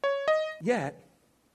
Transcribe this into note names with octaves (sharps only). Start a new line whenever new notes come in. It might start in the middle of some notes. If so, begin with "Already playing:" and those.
C#5
D#5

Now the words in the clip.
Yet,